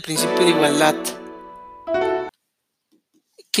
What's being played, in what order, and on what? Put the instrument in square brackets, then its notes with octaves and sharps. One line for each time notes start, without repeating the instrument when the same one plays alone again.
[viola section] F#3 B3 E4 A4 D5 [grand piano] B4
[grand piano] E4
F#4
A4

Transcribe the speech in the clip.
principio de igualdad? Que